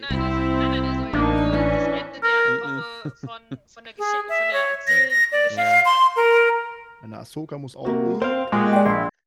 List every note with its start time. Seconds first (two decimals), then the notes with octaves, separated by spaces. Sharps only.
0.11 C2 C4 E4
1.13 A1 A#3 D4 D#4
1.50 E3 C#4
2.23 A#4
3.99 G#4
4.29 E5
4.53 C#5
4.87 A#6
5.11 A#6
5.32 D5
5.57 F5
5.85 C6
6.16 A#4
7.85 C3 A#3 F#4
8.22 C4 C5 F5
8.52 A#2 G#3 F#4 G4 F5
8.73 D5 G5
8.86 A#1 E4 C6